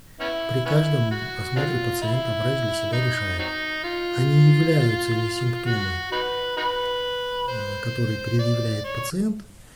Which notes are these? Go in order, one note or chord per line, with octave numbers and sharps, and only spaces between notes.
B3 C#4 E4
B3 C#4 E4
F#4
C4 D4 F4
E4
D#4
F#3 C4 D#4
F4
F#4
D#4 F#4 B4
D#4 F#4 B4
C5
D5
C#5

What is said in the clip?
при каждом осмотре пациента врач для себя решает, а не являются ли симптомы, а, которые предъявляет пациент,